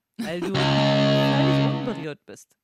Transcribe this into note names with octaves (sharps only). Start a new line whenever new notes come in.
C#2